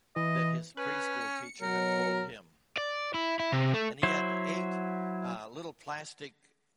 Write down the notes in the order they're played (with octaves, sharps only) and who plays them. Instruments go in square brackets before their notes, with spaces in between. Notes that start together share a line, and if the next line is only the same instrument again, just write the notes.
[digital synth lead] E3 [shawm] D#5
[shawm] C#4 [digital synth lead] B4
[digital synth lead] C#7
[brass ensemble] B2 F#3 [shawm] A#4
[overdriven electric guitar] D5
E4
E4
C3
A3
[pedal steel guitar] F#3 E4 C5